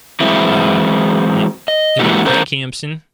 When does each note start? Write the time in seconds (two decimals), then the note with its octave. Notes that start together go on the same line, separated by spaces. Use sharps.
0.20 E3 F#3 G#3 C4 E4
1.68 D#5
1.99 E3 G#3 A#3 E4 F#4 G4
2.26 C#4 A4 A#4 C5